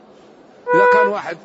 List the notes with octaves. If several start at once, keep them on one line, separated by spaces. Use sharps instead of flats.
B4